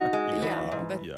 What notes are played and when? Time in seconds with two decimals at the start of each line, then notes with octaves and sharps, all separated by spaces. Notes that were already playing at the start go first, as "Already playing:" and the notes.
Already playing: D#4 F#4
0.13 G#3
0.42 E3
0.71 G#2